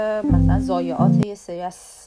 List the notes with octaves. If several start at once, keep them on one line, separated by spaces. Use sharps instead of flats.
D4
A1 G2 E3 C4
D3 F3 A#3